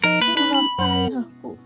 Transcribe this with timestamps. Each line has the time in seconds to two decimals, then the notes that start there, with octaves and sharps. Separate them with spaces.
0.04 F3 D#4 A#4 D#5
0.22 A#3 B4
0.37 C#4 D#4 B4
0.54 B5
0.79 F#2 F#3 F#5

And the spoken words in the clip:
出了欢乐谷，